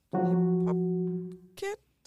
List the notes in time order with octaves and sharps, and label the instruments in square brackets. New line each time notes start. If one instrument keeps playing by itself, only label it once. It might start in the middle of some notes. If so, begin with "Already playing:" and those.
[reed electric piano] F3 F#3 F#4